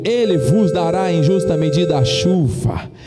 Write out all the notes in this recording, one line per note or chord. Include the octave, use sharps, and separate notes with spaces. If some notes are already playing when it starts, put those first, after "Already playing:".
A4 C5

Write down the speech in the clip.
Ele vos dará em justa medida a chuva,